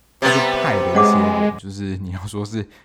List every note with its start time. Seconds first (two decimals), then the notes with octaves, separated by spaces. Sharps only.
0.22 C3 G3 B3
0.95 G#3 C#5 F#5 D6